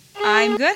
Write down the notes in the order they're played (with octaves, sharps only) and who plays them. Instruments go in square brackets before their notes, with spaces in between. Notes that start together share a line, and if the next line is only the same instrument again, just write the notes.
[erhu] G#4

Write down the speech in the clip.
I'm good.